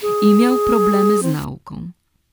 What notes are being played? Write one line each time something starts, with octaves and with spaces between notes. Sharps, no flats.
G#4
C4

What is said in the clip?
i miał problemy z nauką.